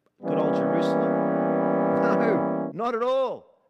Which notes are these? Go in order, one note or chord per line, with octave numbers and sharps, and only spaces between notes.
E3 G3 A#3 B3 C#4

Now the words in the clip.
good old Jerusalem? No, not at all.